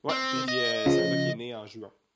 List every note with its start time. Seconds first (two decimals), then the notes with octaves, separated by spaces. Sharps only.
0.09 C4
0.48 D#5
0.86 C#3 F3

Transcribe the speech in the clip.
Ouais, puis euh, c'est un gars qui est né en juin